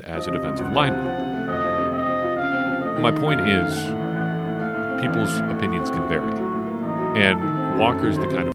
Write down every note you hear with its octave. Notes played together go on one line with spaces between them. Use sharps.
F3 D#5
C3
C#2
C#2 F#5
F3
C3
F3 F#5
C3
A3
F2 D#5
F3
C3
C4 D#5
F3
F4
C#3 F5
C4
F3
A3 D#5
D#3
D#4
F#2 F5
A3
D#3
A3 F#5
A2
A1
A1 F#5
A3
A2
A3 F5
A2
C4
A1 F5
A3
A2
A3 F#4
A2
C4
A#1
A3
A2
F#3
A2
A#3
A1 D#4
F#3
A2
A3 A4
D#3
C4
F#2
A3
D#3
F#3 C5
C3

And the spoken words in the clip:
as a defensive lineman my point is people's opinions can vary. And Walker's the kind of